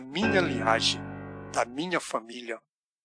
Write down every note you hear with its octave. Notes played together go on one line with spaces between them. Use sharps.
G1 C#4 F#4 G6 D#7 E7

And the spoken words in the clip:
minha linhagem, da minha família,